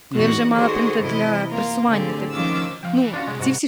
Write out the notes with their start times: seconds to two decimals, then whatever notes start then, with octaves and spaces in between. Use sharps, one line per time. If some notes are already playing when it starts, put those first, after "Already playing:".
0.14 E2 D#4 F#4 F#6
0.53 D#3 F#4 G#4 A4 C5 D5
1.01 C3 E3 E4 D#5 D#6
1.49 A#3 F4 A#4
1.86 A2 D3 C4 G4 G#4
2.30 D#3 F3 C#4 F4 D6 E6
2.83 F2 F5 G5
2.98 E3
3.14 C#4 D4 F4 F#4 C#5
3.28 C3 G3 G#3
3.40 G#2 F#4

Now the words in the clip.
коли mm-hmm. я вже мала принтер для пресування. Типу, ну, ці всі